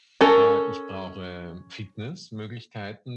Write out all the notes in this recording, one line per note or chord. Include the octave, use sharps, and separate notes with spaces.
C#4 A4 A#4